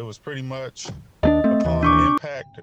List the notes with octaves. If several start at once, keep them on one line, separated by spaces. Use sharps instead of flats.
D#2 A3 D4 D#5
A3 C4
D#2 E3
D4 C#6 D6